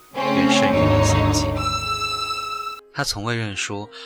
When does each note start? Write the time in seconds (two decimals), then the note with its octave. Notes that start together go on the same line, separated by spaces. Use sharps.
0.15 C#3 A3 C4 C#4
0.71 G#1 D#2 D3 D#4 C#5
1.58 E6